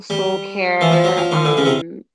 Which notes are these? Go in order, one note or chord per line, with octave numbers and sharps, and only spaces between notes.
G3
E3
F3
F#3
F3
D#3
D3
C#3
C3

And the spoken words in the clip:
soul care um,